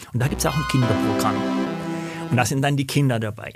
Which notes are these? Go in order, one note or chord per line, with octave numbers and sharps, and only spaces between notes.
B1
C6 D#6 F#6
G3 C4 E4
E3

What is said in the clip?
Und da gibt es auch ein Kinderprogramm. Und da sind dann die Kinder dabei.